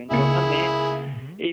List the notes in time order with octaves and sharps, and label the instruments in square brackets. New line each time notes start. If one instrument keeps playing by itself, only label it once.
[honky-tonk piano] C#2 A#3 C#7 [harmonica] E4 G#4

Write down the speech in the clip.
intorno a me uh-huh. e